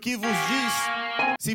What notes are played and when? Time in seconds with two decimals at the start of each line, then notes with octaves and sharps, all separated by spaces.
0.23 B3 G4 F5 G#5 C#6
0.46 A#3
1.19 C4 G#5